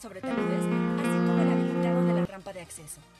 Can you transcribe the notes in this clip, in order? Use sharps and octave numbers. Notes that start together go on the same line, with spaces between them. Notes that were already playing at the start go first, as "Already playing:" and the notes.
C4
A#3
F3 G#3
A#3
F3 A#3
C4
F3